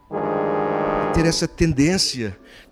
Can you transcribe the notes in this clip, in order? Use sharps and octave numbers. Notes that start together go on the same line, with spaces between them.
D2 G2 D#3 F3 G#3 G#4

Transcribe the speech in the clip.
é ter essa tendência